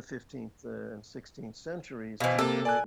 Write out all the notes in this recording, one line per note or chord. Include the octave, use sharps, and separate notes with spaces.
B2 E3 C5 F5
C3 A#3 A4
D5 G#5 F#6